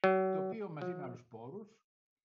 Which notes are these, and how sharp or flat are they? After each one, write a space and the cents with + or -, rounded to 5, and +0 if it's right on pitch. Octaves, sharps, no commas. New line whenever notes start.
F#3 +35
F#3 -40